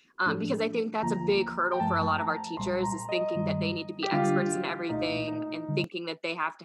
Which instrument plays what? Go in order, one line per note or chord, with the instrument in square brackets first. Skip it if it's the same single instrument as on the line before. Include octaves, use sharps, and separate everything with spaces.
[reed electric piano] A2 F3 A3 D4 A4
[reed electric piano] D2 D3 F3 A#3 F4 [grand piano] A#5
[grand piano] G5
[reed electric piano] G2 F3 A3 [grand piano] A5
[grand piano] A#5
[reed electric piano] C2 A#2 G3 [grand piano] C6
[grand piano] A#5
D#5
[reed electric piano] G2 D#3 G3
[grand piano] G4
[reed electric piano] D3 G3 D4 [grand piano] F4
[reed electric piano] C2 A#2 A3 [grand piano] D#4
[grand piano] D#4
[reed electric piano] D3 G3